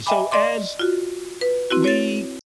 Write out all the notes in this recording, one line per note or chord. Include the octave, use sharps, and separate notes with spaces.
D#5 E5 G5 G#5 B5 D6
D5 D#5 C6 D6
F4 F#4
B4
C4 E4 F#4
C#5 A6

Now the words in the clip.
So, as we